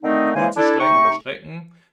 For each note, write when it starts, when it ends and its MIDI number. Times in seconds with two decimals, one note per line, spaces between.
0.03 0.33 50
0.03 0.33 51
0.03 0.33 57
0.03 0.33 60
0.03 0.33 63
0.35 0.49 49
0.35 0.49 52
0.35 0.49 56
0.35 0.49 58
0.35 0.49 72
0.35 0.49 80
0.56 0.78 62
0.56 0.78 64
0.56 0.78 69
0.80 1.13 48
0.80 1.13 63
0.80 1.13 85